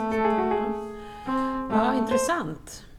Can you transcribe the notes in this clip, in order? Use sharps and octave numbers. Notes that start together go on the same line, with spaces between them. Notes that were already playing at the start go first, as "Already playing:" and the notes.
Already playing: A3
A4
G#4
F#4
G#4
C4
A3
C5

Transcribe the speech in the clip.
Mm. Så det, ja. ja, intressant.